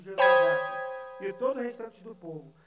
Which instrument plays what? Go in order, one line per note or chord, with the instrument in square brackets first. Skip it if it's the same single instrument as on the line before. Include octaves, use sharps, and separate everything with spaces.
[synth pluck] C5 C#5 G5 B5 D#6 G#6